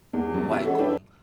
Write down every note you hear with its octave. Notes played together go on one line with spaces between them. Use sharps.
E2
F#2 C3
E3 E4
G#3 C#4 F#4 A4
C#4 D4 E4 B4 G5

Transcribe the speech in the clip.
我外公